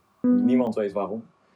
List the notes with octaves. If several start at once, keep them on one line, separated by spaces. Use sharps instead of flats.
B3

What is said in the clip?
Niemand weet waarom.